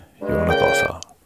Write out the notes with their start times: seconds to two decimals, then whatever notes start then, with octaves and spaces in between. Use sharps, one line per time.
0.21 G2 G#3
0.49 A#2 C#3 A#3 G5